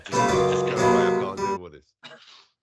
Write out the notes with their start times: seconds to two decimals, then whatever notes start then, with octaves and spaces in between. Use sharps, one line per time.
0.12 E3 G3 A3 C#4 E4 F4
0.29 C#2 F#2 C#4 F4 D5
0.76 C3 F#3 G#3 A#3 E4 B4
1.38 G3